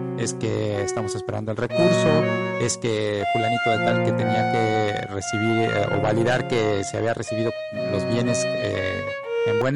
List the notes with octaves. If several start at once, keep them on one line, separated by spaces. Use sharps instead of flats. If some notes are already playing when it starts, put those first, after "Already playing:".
Already playing: C3 F#3
F#4
A#2 F#3 D#5
C#5
F5
A#2 F3
F#5
F5
C#3 F3
F5
D#5
C3 F#3 D#5
D#5
C#5
A#4